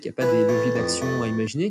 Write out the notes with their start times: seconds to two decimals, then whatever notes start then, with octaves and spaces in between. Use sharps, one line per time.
0.21 E3 B4
0.49 A3
0.76 F2
1.02 A3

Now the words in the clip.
qu'il n'y a pas des leviers d'action à imaginer,